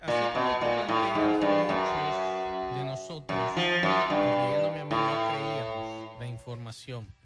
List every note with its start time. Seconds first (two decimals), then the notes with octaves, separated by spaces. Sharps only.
0.08 A#2
0.35 B2
0.61 A#2
0.89 A2
1.15 G#2
1.42 G2
1.69 F#2
3.29 F#2
3.57 F3
3.83 F#2
4.10 G2
4.91 A2